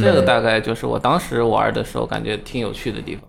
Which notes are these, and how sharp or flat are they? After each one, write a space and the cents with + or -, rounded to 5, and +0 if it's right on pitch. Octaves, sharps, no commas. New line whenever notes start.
C5 +25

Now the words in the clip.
这个大概就是我当时玩的时候感觉挺有趣的地方。